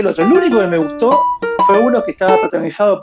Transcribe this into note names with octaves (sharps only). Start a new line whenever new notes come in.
G4
F4
F4
D4
B5
A#4
B5
D5
A4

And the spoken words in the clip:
el otro. El único que me gustó fue uno que estaba protagonizado